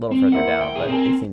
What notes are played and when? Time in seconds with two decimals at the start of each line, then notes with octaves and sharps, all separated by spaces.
0.11 C4
0.32 A#3 E4 C5 F#5
0.61 G5
0.76 A#2 G#4
0.88 C4 A#4 G5 G#5